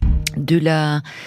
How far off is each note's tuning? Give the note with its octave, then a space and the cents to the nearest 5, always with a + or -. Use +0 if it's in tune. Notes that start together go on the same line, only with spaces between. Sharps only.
D#3 -25